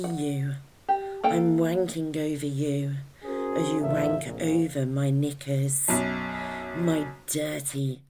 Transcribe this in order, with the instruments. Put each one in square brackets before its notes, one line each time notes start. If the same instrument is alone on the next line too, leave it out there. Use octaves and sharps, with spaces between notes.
[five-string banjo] F#5
G4
A#3 A4 G5
[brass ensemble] C#4 F#4 G#4 A#4 C5
A1 E2 F3 A#4 E5
A#1 F2 A#2
[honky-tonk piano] B1 F#2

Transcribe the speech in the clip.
you. I'm wanking over you as you wank over my knickers, my dirty,